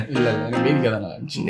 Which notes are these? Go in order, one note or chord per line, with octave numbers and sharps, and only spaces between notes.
D#3 A#3 D#4
F3 C4 D#4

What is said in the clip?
இல்ல இல்ல எனக்கு வேதிகா தான் நல்லா இருந்துச்சு.